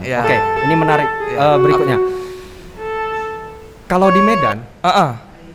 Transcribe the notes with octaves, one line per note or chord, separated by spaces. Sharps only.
A4
A4
A4
G#4
F#4
A4
C#5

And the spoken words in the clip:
Ya. Oke, ini menarik. Ya, Eh, berikutnya. Kalau di Medan, Ah, ah,